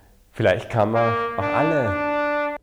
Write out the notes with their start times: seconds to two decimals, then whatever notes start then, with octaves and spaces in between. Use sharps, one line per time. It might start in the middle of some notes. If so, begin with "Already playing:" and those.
0.95 A#3
1.40 D4
1.85 D4